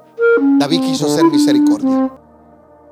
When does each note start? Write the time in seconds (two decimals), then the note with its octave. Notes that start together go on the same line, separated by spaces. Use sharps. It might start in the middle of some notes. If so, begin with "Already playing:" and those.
0.19 A#4
0.39 C#4
0.69 C4
0.98 D3
1.19 E4
1.31 D4
1.81 C4